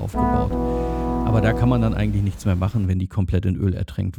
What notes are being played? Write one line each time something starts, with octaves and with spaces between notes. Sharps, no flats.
B1 A3 B3
A#1 B2 E3 B3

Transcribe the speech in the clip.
aufgebaut. Aber da kann man dann eigentlich nichts mehr machen, wenn die komplett in Öl ertränkt